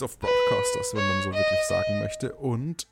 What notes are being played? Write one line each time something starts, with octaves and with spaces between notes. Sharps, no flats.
B4
C#5
D#5
D#5